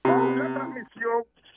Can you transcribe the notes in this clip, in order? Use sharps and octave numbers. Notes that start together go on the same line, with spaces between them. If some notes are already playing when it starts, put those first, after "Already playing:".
C3 B3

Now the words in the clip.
con la transmisión